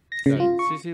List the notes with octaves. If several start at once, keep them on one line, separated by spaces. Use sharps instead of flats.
A#6
C#3
F4
C#6